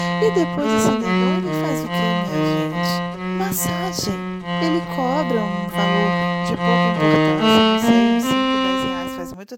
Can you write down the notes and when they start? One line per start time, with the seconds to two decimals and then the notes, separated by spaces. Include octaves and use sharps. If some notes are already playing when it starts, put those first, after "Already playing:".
Already playing: F3
0.62 A3
1.05 F#3
1.47 D#3
1.90 F3
2.31 D#3
2.74 F3
3.17 F#3
3.59 F3
4.02 F#3
4.44 F3
4.87 F3
5.72 F3
6.57 F3
6.99 D#3
7.42 A3
7.84 A#3
8.26 C4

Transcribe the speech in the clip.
e depois esse negão ele faz o que, minha gente? Massagem. Ele cobra um valor de pouca importância, não sei, uns 5, 10 reais, faz muito